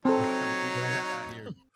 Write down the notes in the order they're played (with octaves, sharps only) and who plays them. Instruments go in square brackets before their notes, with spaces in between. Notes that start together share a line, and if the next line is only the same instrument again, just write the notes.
[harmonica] F#3 D#4 C#5 [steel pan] C4 A4